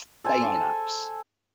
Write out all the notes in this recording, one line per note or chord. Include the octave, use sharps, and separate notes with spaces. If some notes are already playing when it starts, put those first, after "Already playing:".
A4 C5 G#5